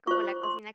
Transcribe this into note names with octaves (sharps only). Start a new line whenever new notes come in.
F4 C5 C#6
C6